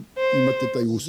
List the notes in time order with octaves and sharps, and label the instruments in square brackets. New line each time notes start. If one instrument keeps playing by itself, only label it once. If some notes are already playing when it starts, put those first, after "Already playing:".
[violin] C5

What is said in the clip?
imate taj uspeh.